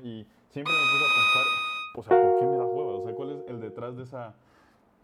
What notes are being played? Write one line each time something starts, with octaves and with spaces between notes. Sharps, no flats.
D#6
F#4 A#4 F5